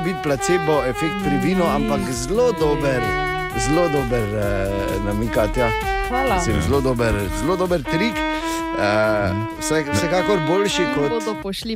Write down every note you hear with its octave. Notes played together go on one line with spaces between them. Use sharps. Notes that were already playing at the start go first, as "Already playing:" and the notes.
Already playing: F#4
G4
G#4
G4
F#4
F4
E4
F#4
G4
F#4
F4
E4
D#4
A4
G4
F#4
E4
D#4
D#4
D#4
D#4
E4
E4
D#4
D4
D#4
D4
D#4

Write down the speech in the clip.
biti placebo efekt pri vinu, ampak zelo dober, zelo dober uh, namikati. Ja. Hvala. Mislim, zelo, dober, zelo dober trik. Uh, vsak, vsekakor boljši In kot. bodo pošli